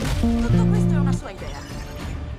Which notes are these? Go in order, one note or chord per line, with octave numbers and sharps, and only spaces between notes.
A#3
A#2 F3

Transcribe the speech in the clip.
Tutto questo è una sua idea.